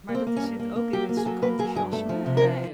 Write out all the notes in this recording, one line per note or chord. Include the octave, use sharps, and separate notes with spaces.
A#3
C4
A#3
C#4
G2
A#3
A#3
F#3 G4
A#3
G#4
F#3 A4
A#3 B4
F#3 G#4
G2 G#4
A3 A4
F3
C3
A#4
F3